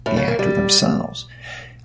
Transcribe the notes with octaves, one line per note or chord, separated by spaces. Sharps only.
A2
C#3
A#3
G3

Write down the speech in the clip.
the actor themselves.